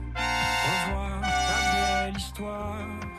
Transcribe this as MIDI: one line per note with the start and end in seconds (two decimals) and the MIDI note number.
0.16 0.94 72
0.16 0.94 77
0.16 0.94 78
0.16 0.94 81
0.16 0.94 82
1.23 2.06 62
1.23 2.06 67
1.23 2.06 78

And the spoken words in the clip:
Revoir la belle histoire